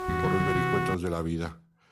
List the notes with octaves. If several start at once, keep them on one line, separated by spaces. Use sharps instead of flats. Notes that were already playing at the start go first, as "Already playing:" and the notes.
Already playing: F#4
E2 G2
D3 F#3
D3 F#3
C3 E3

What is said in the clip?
por los vericuetos de la vida.